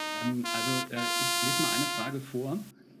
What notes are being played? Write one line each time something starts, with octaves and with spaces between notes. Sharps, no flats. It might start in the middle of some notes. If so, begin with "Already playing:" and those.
Already playing: D#4
F4
F4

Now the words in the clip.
Ähm, also äh, ich lese mal eine Frage vor.